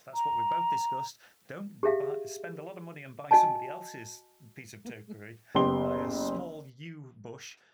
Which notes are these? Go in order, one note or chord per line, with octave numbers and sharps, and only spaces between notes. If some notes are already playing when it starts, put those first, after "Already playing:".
A#5
G4 G#4 E5 F5
F#4 D#5 G#5 A5
F#1 B3 G4 C6 G7